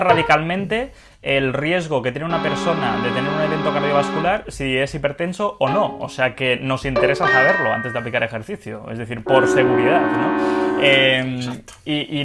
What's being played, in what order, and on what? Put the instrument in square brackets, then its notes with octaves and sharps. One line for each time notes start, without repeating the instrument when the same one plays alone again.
[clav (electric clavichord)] A#4
[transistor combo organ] G3 C#4 E4 G#4
[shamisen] C#4 G#4
F#4 A4 D5
[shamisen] D#3 G3 G4 [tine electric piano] D6 G6 A#6
[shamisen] E4
[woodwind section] A#2 F#3 A3 D4 D#4 F#4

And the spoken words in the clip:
radicalmente el riesgo que tiene una persona de tener un evento cardiovascular si es hipertenso o no. O sea que nos interesa saberlo antes de aplicar ejercicio, es decir, por seguridad, ¿no? Em, y,